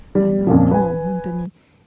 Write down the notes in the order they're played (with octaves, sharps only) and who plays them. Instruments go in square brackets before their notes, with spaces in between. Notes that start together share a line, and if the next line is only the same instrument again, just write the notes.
[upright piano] G3
F2 A#2 C#3 F3
B4 G#5